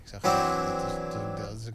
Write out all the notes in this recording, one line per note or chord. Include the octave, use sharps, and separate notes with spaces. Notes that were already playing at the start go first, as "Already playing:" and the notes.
E3 F#3 C4 D4